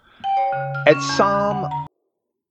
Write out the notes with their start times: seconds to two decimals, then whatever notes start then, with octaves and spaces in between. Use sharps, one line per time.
0.24 G5
0.37 C#5
0.52 C#3
0.75 F6
0.92 C#4
1.09 E2
1.22 B5
1.34 D3
1.51 F#5
1.71 A#5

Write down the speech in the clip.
At Psalm